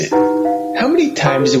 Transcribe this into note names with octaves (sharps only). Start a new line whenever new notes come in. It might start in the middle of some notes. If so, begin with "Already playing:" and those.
D#4 E4 F#4 G4 B4 F#5
F5
F4 C5 G5 C6 D#6
A4